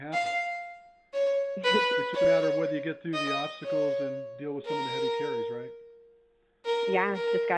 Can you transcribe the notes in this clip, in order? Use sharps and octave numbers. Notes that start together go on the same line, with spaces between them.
F5
C#5
B4
C#5
D#5
C#5
A#4
A#4
A#4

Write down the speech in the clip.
happen. it's just a matter of whether you get through the obstacles and deal with some of the heavy carries, right? Yeah, just got